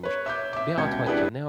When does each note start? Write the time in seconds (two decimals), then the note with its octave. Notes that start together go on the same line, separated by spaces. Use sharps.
0.03 B4 C#5
0.26 E5 D6 G6
0.53 E5 D6
0.77 C#2 B2 G5 G6 G#6 C#7
1.06 D4 E4 G4 G#4 B4 G5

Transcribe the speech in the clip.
most beadhatja, ne